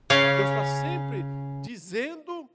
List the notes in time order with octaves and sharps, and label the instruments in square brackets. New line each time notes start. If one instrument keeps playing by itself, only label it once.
[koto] C#3 C#4 F5